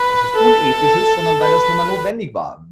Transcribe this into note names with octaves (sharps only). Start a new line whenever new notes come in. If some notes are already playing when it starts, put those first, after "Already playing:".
Already playing: B4
A4
B4